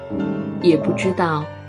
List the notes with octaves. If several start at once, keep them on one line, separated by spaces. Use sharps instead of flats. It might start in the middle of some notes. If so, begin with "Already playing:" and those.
Already playing: C#5
G#2 D#3 G3 C#4
C#5
A#2 G#3 C4 D#5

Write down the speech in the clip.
也不知道，